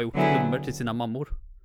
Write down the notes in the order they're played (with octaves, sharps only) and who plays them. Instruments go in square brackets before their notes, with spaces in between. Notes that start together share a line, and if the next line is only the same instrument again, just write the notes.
[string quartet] D3 F#3 B3 E4 G#4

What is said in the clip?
gjort blommor till sina mammor.